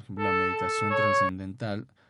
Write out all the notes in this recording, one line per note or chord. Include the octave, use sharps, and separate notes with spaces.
A4
A4
C#5